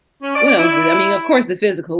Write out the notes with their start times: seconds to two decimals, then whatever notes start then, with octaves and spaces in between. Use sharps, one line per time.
0.23 C#4
0.35 D5
0.47 D5
0.59 E4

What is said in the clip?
what else? Did, I mean, of course, the physical.